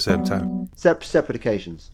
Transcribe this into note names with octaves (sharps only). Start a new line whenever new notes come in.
F#3 G3 B3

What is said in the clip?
same time. Sep- separate occasions.